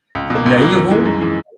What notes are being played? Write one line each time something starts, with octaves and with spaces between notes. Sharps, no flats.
C#2
B2
A#3
C#2
B2 A#3
F#2
E3 G#3
F#2
E3 G#3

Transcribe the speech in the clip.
E aí eu vou